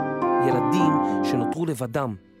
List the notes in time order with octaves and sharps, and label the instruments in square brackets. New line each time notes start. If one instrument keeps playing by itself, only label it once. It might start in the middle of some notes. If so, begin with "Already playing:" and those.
Already playing: [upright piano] D3 G3 C4 [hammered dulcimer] D#4 G4
[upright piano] C4 [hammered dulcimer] F4
[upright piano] D3 [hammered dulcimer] D4
[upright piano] G2 [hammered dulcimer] C4
[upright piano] G2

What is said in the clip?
ילדים שנותרו לבדם,